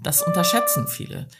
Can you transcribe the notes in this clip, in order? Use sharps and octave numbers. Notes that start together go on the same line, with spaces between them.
D5